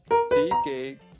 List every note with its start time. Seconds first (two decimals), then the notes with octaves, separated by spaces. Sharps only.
0.11 A#4
0.31 B4
0.51 A#5